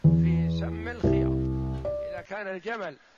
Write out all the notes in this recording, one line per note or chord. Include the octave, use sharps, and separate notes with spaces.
E2
C2
D5